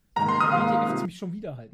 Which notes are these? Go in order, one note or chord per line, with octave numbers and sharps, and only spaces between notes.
G#2 D#3 A#3 A#5
C6
D#6
G#2 D#3 A#3 F5
C3 F3